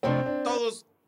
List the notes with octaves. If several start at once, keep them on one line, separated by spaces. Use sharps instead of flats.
F2 C3 F3 A3 C4 D4
D4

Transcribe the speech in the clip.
todos,